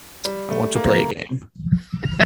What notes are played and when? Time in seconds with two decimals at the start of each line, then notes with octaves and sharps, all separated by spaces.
0.25 G3
0.50 A3
0.76 A#3